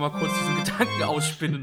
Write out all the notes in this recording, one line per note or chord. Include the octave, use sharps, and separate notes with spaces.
F3 G3 C5 D6
G#2 C5 C#6
D#3 F5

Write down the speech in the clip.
mal kurz diesen Gedanken ausspinnen,